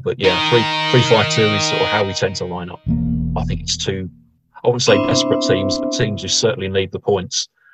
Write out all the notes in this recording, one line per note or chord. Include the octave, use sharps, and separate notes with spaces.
D#4 A#4
E1 E2 A#3
B3 C4 D4 E4 C5 E5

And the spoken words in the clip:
But yeah, three three five two is sort of how we tend to line up. I think it's two. I wouldn't say desperate teams, but teams who certainly need the points